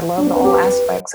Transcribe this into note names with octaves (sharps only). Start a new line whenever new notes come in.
D4
C4
B4
G4
B4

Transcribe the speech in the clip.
loved all aspects